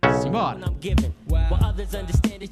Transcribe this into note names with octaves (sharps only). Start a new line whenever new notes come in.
B1 C#3 C#4 E5 F#5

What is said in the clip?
Simbora.